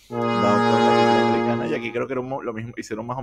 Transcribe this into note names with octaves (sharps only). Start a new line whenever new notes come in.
A#2 G#4